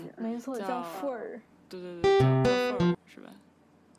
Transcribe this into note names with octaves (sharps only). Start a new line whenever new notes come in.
G4
C3
B3
F3